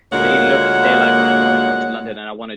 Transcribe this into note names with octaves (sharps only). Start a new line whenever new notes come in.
D2 A#2 G#3 A#3 C#5 F#5